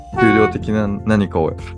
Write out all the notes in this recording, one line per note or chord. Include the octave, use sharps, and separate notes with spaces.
F#4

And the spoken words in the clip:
給料的な何かを